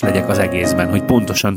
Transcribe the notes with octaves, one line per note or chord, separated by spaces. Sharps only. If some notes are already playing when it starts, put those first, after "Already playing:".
A#2 F#3 C4 D#5
C#5
C3 D#3 G#3 C#4 D#5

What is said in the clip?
legyek az egészben, hogy pontosan